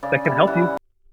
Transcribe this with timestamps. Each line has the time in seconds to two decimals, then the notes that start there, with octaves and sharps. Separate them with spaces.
0.03 C#3 D5
0.25 G3 E5
0.47 E3 F#5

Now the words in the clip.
that can help you.